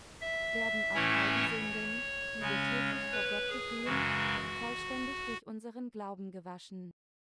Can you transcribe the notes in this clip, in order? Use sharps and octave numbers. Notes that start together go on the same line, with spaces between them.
E5
A2 E3 A3 C#4 E4 C#5
C#3 G#3 C#4
B4
G#4
F#2 C#3 E3 G#3 F#4